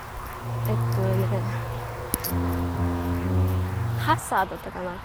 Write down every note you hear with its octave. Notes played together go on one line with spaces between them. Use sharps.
A#2
F2
F2
F#2
A#2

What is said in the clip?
っとねカサだったかな？